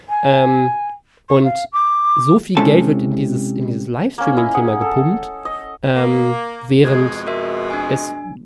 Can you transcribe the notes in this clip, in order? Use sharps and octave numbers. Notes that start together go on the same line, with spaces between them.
G#5
C#6
F5
D6
C3 G#3 C#4 E4 A4 A5
A#3 C#4
E4 D#5 G#5
G#4 F#5 D#6
A4
D#5
A#3
F2 B2 G#3 G#6
F#4 A#4 E5
D4 G#5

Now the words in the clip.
Ähm, und so viel Geld wird in dieses, in dieses Livestreaming-Thema gepumpt, ähm, während es